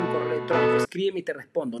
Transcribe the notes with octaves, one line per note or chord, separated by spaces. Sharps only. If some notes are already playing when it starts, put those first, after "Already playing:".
Already playing: B2 A3 F#4
B2 B3 A4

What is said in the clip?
un correo electrónico, escríbeme y te respondo.